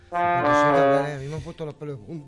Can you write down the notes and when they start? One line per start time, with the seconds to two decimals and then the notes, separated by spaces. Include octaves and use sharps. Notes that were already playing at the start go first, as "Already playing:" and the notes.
0.13 F3
0.41 D3
0.70 C#3